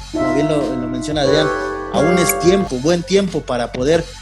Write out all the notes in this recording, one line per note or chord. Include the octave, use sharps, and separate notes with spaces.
D#4 F4 E5
G4 A4 B4 C#5
G3 G4 C#5 F5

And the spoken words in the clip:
como bien lo, menciona Adrián, aún es tiempo, buen tiempo para poder